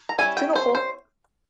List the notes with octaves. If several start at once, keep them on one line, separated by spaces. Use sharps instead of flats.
A#5
G3 C#4 E4 G#5
G5
C5
C5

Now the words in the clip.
se enojó